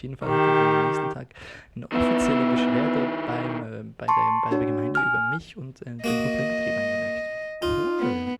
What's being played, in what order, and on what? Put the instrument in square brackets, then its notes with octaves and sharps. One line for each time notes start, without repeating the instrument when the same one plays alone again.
[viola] D#3 G4
[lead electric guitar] D#3 E4 [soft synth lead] B3
[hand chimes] A5 C6 C#6
D4 F#4 C#5
G#5 F6
[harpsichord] A#3 F#4 D#6 [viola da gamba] D#5
[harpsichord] D#4 [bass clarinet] F4
[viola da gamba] B3